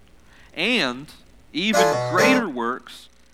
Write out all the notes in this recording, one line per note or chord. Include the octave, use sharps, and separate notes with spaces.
D4 E4 F4 G#4 A4
B2
D#3 G3 A3 C4 D4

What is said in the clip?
and even greater works